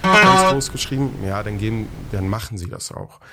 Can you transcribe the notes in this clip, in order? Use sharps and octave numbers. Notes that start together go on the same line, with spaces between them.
F#3
G#3
F#3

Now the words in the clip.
ist ganz groß geschrieben. Ja, dann geben, dann machen sie das auch.